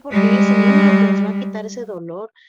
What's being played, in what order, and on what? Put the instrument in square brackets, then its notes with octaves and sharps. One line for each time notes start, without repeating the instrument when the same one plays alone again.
[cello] G3 G#3